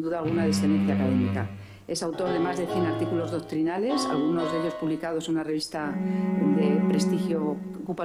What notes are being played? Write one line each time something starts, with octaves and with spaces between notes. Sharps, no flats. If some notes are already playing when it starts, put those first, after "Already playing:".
C#2 G2
C#2
C#3 B3 G4 A4 E5 D6
A2 G#3 F4 C#5 F#5
G5
C4 F#4 A4 C5 C#5 E5
C5 C#5 D#5 E5 F#5 A#5
F#3 G#3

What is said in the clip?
duda alguna, de excelencia académica. Es autor de más de 100 artículos doctrinales, algunos de ellos publicados en una revista de prestigio, ocupa